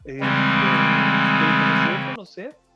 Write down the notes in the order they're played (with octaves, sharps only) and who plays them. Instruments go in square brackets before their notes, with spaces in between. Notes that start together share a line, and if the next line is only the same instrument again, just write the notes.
[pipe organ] C#3 E3 G3 G#3 C4